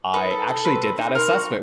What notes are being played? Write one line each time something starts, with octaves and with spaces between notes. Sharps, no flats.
D#4 B4
A4
A4
C4 B4
C4
D#4
C4 A#4
F#4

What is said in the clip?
I actually did that assessment.